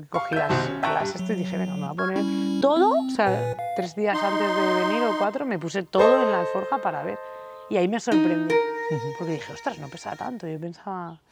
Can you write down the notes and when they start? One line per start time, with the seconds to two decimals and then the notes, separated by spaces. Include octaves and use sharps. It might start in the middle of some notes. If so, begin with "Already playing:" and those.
0.14 F5 C#6
0.33 E5 G6
0.49 C2 B2 D#3 C5
0.66 C#4
0.83 E5 G5 A5 A#5 C#6 F#6
1.00 G2
1.19 F#3
1.98 C#6 F6 G#6
2.16 G3 C#4 E4
2.76 C4
3.25 A#2 B4 G#5
3.59 F5
4.13 D#4 C6
5.98 A4 C5 D#5
8.12 D#4
8.50 A#4